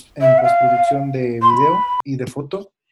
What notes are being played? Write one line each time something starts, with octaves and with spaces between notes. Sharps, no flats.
E5
F#5
F5
C6
B5